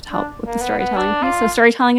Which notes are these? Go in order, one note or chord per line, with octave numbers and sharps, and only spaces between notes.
D4
A#3
B3
B3
D4
F4